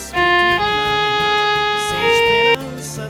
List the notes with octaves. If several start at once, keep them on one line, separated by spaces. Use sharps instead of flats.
F4
G#4
A#4